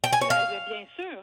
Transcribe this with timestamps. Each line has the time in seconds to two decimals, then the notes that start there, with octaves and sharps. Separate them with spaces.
0.04 G5
0.13 G#5
0.21 C#5
0.30 F5